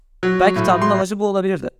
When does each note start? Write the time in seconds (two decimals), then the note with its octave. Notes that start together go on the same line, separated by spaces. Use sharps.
0.23 F#3
0.56 A2
0.82 C6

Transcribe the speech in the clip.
Belki Tanrı'nın amacı bu olabilirdi.